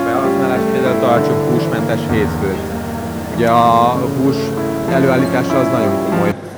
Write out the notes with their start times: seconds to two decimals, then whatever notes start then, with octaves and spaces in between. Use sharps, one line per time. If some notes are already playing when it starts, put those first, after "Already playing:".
Already playing: C#4 F4
0.24 G3
0.54 A3
0.86 E4
1.16 D3
1.47 E3
1.79 A#3
2.09 E2
2.40 G3
2.72 A#3
3.02 E3
3.33 E3
3.64 A3
3.95 C#3
4.25 A3
4.57 E4
4.88 F3
5.19 C#4
5.50 E4
5.81 G3
6.12 F3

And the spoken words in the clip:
felhasználást. Például tartsunk húsmentes hétfőt. Ugye a hús előállítása az nagyon komoly